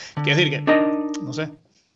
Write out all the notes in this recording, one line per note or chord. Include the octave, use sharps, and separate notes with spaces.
D3
D4 D#4 A#4 D#5 A#5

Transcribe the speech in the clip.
Quiero decir que, no sé,